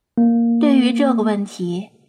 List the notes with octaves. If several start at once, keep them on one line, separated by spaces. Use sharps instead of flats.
A#3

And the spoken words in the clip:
对于这个问题，